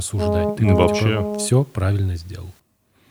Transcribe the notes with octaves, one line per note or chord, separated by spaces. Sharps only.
G#3
G#3
G#3